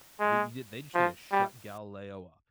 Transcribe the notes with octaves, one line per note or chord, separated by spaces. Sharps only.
G#3
F3
G3